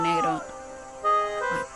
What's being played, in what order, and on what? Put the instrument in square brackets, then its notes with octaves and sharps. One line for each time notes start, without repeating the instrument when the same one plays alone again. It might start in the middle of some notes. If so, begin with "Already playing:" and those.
[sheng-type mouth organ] G#4 D#5
B4 C5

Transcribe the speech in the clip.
negro. Ay,